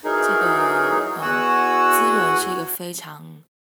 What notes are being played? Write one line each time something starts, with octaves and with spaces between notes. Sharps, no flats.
E3 F#3 D#4 G#4 A#4
E2 F#4 F#5 G#5 E6